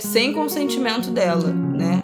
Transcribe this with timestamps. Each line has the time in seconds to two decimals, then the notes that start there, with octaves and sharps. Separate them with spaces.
0.04 G#3
0.20 G#3
0.36 A#4
0.52 F#4
0.67 A#3
0.83 A#3
0.99 F#3
1.16 F#3
1.31 F3
1.47 C#4
1.63 C#3
1.79 F#3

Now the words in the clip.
sem consentimento dela, né?